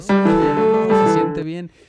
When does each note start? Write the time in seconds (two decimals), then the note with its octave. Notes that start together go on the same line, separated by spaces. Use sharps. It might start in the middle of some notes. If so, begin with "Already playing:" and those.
0.09 G3
0.25 E3 A4
0.42 D3
0.57 A3
0.73 A3
0.89 G3 A4
1.06 E3
1.21 D3